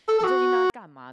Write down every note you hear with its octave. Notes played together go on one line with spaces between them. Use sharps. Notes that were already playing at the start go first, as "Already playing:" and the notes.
A4
A4
F#4